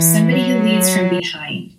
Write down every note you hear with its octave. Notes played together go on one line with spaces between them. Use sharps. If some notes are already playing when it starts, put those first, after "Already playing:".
Already playing: E3
F#3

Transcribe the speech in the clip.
Somebody who leads from behind.